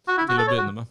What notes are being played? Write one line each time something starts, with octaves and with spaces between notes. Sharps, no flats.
F#4
E4
F#4
A4
C#5
F#4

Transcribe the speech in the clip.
til å begynne med.